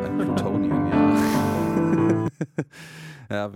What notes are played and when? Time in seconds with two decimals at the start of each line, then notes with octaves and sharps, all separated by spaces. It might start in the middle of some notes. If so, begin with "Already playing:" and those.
Already playing: G3 B3
0.08 D3
0.29 G1
0.50 D3
0.71 G1
0.92 G1 A3 D4
1.13 D3
1.34 G1
1.55 E3
1.77 E3
1.98 A2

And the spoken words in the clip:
Ein Plutonien, ja. ja,